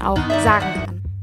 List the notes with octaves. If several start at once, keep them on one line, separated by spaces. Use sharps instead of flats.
D#3 B3 D#4
D#4 D5 E5
F3 F#5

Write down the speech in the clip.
auch sagen kann.